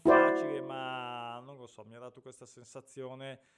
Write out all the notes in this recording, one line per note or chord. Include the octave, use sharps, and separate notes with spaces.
E4 F#4 C5 D5